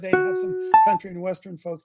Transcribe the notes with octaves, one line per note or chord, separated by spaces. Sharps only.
F#4
A5